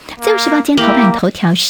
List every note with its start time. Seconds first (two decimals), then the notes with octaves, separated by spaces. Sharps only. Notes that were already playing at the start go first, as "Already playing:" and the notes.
0.20 A#3
0.77 A#3 E4 G4